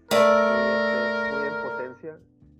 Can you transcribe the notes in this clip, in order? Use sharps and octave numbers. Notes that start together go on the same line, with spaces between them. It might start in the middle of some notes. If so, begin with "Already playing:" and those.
A3 A#4 D5